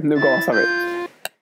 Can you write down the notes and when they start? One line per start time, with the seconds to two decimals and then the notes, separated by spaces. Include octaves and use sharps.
0.17 E4 A6
0.53 F4 G6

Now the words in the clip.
Nu gasar vi.